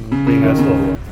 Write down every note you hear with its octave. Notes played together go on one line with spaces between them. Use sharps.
C#3
C#3
D#3
C#3